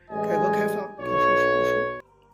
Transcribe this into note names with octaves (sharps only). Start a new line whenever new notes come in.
A1 G3 G#3 D#5 G#5
B1 C#5